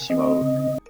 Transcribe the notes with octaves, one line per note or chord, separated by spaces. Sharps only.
C4 D#5
C#3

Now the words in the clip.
しまう。